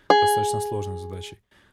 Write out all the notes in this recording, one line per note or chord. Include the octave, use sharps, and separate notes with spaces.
G#4